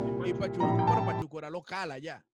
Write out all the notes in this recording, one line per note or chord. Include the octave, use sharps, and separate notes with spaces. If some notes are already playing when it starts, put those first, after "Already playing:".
Already playing: C2 A#2 G3
A#1 A2 G3 A#5
G5
A5